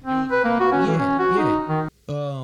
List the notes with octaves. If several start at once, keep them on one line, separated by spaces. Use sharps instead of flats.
C4
B4
A#3
F#4
C#4
E3
C#4
F#4
D#4
D#3